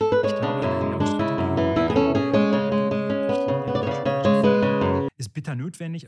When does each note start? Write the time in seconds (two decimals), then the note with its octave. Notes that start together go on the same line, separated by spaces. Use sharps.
0.01 A4
0.12 B4
0.23 G#3 C#5
0.43 C#3 D4
0.62 F#2 E4
0.81 G#3
1.00 G#3 D4
1.19 C#3 E4
1.38 F#2
1.57 E3
1.76 E2 E4
1.90 G#4
1.96 C#4 A4
2.15 C#4 G#4
2.33 G#3 C#5
2.53 C#3 C#5
2.72 G#3
2.91 G#3
3.10 C#4
3.29 B3
3.48 C#3
3.67 B3
3.75 D5
3.83 C#5
3.87 C#3 D5
4.05 C#3 C#5
4.25 G#3 C#5
4.43 G#3 B4
4.62 C#3
4.81 F#2